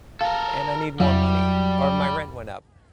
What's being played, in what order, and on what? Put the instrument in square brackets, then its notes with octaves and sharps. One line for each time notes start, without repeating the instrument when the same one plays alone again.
[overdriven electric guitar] A4 A#4 [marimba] F5
[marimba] F2 [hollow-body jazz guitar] F#3 E5 [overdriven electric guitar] G3